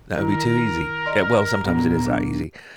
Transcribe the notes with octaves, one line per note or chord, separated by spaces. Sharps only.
D#3 E4 A#4
D5 D#5 C6
D2 A#2 B3
F#3 D4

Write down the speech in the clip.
That would be too easy." Yeah, well, sometimes it is that easy.